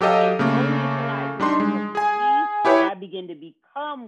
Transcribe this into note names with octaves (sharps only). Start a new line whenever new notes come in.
F#3 G4 A4 D#5 F5
C#3 A3 A#3
G3 D4 D#4 C6
G#3
G#4 G#5
E4 G4 B4 C#5